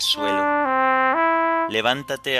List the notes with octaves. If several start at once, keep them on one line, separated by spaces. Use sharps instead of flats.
D4
C4
E4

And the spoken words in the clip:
suelo. Levántate